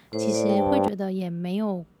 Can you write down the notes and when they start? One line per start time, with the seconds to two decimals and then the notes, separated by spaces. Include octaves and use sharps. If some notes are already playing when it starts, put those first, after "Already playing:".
0.13 A2 C5
0.34 D5
0.49 G5
0.57 G2 A5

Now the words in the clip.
其实会觉得也没有。